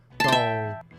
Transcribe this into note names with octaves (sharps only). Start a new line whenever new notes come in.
E5 G5 A5 C6